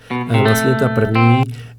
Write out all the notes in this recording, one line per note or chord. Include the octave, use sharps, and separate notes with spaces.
B2
C3
A3
C4